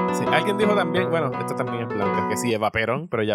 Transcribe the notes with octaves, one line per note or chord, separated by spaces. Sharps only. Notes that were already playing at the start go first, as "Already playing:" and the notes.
Already playing: F#3 B3 E4
D4
B2 E4
F#3 B3
B2
F#3 B3
B2 F#4
A4
F#3 B3
B4